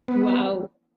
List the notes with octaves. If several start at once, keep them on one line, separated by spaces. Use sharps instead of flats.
B3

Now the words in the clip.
wow,